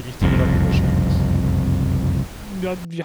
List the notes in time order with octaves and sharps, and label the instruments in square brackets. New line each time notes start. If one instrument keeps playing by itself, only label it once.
[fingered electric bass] F#1 C2 F2